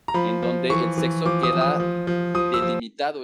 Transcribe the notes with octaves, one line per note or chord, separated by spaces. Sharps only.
A#5
F3 B5
F3
E3 C#6
E3
F3 D6
D#6
F3
D#6
F3
F3
F3 D#6
E6
F3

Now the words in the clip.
en donde el sexo queda delimitado